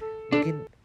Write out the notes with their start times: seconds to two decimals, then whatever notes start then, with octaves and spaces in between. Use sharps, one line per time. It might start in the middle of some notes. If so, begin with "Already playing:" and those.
Already playing: A4
0.32 D4 A4